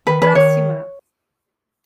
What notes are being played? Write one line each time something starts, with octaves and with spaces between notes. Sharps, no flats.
D#3 B4
E3 B4
D#3 C#5